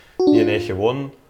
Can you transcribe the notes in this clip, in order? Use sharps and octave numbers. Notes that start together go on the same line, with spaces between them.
F#4
D4
F4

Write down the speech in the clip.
Die heeft gewoon